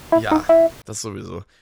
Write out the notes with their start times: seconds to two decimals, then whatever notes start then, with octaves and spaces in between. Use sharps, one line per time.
0.12 E4
0.31 D#4
0.49 E4